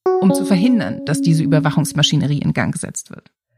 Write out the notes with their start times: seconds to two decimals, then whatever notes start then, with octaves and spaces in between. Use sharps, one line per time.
0.06 F#4
0.30 C#4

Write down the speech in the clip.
um zu verhindern, dass diese Überwachungsmaschinerie in Gang gesetzt wird.